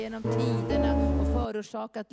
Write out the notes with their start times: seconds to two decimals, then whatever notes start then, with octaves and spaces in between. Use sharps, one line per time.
0.24 A#2 A3 E4 A#4
0.70 D2 C#4 D4